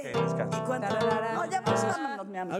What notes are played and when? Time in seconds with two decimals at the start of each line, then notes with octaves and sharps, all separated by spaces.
0.14 C3 E3 G3 A#3
0.52 A3
0.90 A3
1.01 A#3
1.11 A3
1.66 A#2 G3 A3